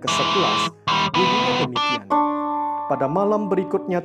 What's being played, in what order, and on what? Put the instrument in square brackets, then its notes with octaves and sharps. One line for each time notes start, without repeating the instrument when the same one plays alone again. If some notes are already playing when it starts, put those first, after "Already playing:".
[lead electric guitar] E3 G#3
D#2 G3
C#2 B3
D4
[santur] D4 C6 C#6